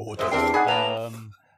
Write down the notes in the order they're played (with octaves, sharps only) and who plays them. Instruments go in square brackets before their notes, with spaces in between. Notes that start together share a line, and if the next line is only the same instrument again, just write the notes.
[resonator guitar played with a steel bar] A#2 F#3 G#3 [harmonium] C5 D#5 E5
[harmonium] E2 C3 D4 [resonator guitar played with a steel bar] C4 A#4 G5 [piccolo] C7
[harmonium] D#4 D5 [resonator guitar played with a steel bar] G#4 [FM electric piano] F#5 G#5 B5
[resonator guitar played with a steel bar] A#3 B4 [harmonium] A5 A#5 [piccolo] F7